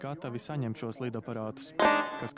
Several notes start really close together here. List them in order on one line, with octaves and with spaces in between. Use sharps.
G#3 D#4 D4